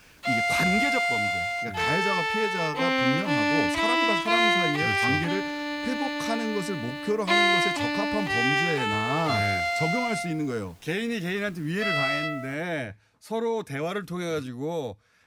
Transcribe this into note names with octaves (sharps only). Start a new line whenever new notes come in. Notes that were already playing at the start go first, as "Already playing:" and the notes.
F5
A4
C4
D4
E4
F4
G4
D4
F4
D4
G4
A4
F5
E5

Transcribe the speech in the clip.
이게 관계적 범죄. 그러니까 가해자와 피해자가 분명하고 사람과 사람 사이의 네. 그렇죠. 관계를 회복하는 것을 목표로 하는 것에 적합한 범죄나 네. 적용할 수 있는 거예요. 개인이 개인한테 위해를 가했는데 서로 대화를 통해 가지고